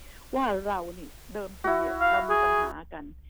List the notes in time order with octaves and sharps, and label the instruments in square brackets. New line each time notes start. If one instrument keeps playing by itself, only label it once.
[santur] E4 F#4
[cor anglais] F5
G#4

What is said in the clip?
ว่าเรานี่เดิมทีอะเรามีปัญหากัน